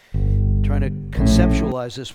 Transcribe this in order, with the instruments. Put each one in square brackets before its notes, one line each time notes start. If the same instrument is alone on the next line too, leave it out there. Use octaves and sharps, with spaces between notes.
[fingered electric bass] G1
[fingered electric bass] A#1 C#4 [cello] A2